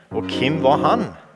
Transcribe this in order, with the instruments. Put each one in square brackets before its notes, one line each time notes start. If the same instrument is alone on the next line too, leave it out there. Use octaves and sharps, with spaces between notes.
[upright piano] F#2
F#3 C4 D#4
F#2
F#3 C4 D#4